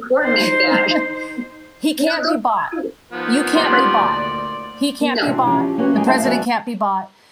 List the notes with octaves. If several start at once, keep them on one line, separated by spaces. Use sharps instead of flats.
D#4 C5
D#3 F3 B3
A#2 G3 C5 D5
D2 A#2
C3 E3 G#3 C4 D4 F#4
F3 C#4 G4 G#4
A#3 C#4 F4 F#4 B4
G#3 D#4 G4 G#5
D#2 E4 E5 F5 A5
F3 A3 B3 F#4 D5 G#5